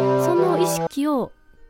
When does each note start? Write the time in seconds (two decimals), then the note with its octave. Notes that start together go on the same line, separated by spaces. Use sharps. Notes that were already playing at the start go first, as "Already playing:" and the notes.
Already playing: C3 G3
0.37 E3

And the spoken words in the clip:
その意識を